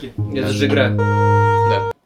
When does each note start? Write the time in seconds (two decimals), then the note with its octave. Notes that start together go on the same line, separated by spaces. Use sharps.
0.18 G#2
0.99 A#4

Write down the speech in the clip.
книги? Это Да. же игра, Да.